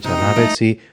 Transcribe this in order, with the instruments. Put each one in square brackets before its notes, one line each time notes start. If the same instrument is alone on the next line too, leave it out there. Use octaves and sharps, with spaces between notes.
[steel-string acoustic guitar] C3 [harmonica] D#4
[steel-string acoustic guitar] A#2
A3